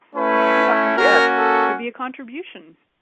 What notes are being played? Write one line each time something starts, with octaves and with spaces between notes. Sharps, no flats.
A3 C#4 E4 B4
A#3 C#4 F#4 A#4
A4